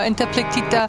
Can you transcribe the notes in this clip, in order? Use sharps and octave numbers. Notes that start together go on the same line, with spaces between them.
C3 D#3 G3 G#3 G#4